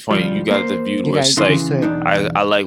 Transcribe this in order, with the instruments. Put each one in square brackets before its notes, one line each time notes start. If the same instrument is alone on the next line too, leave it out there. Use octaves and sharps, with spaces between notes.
[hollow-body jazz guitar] D2 F3 G3
A#3 C5
C#3 E3 C6
B1 E2 D4 D#4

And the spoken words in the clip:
point, you got the view where it's like, it. I, I like